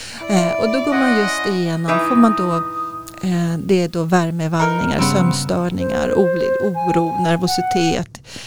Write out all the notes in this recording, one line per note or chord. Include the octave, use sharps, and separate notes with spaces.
E4 D5
C#4 D#5 F#5 G#5 C6
E3 D#4 B4 D#6
D#4 A#4
G2 C#3 B3 C4
C5
G#5
F#5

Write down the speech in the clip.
Eh, och då går man just igenom, får man då Eh, det är då värmevallningar, sömnstörningar, oro, nervositet,